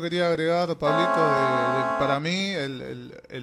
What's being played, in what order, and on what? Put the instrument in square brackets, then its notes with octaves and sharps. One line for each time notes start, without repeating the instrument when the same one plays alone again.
[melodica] A3 C4 C#4 C#5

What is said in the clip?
quería agregar, Pablito, de, para mí